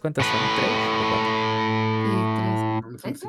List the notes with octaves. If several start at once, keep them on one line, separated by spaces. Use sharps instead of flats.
A2 B4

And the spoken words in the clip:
¿Cuántas son? ¿Tres o cuatro? Sí, tres. No, son ¿Eso?